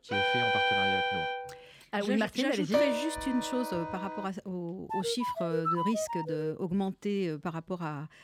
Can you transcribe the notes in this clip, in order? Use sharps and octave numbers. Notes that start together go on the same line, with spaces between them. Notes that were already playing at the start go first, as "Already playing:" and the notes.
B4 G5
D#4 B4 D5
A5
A#4
B5
E5
A#4
E6
B5
D#5
A#5
B4
A#4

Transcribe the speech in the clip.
qui est fait en partenariat avec NOAA. Ah J'ajouterais juste une chose par rapport aux, chiffres de risque d'augmenter par rapport à,